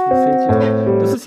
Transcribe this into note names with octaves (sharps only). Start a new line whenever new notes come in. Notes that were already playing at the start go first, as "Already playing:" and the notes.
Already playing: F#4
C4
A2
G3